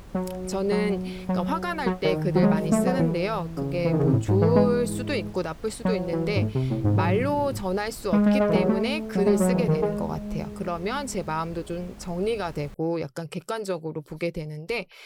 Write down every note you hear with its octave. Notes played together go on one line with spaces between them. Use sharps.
F#3
F#3
F#3
F#3
D#3
F#3
G#3
A3
F#3
E3
C#3
E3
D#3
C#3
C3
A2
G#2
E3
G#3
F#3
E3
G#2
A2
C3
A2
G#2
F#3
G#3
G#3
G#3
E3
F#3
A3
F#3
G#3
F#3
E3
D#3
G#3